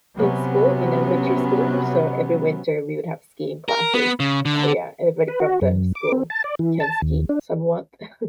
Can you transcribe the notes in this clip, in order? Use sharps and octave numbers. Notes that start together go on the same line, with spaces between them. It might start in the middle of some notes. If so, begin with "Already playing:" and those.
C3 F#3 B3 C#4
A#4
B3
C#3
D3
B4
F#4
F#2
D6
C4
A5
D5
E3
A5
D#2
D4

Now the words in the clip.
in school, in elementary school. So every winter we would have skiing classes. So yeah, everybody from the school can ski somewhat.